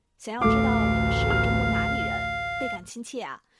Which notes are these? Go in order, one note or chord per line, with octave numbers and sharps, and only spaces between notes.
A1 D2 A3 F5 D6
F6